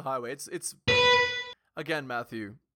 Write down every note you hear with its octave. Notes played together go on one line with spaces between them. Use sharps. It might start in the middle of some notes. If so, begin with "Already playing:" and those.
B4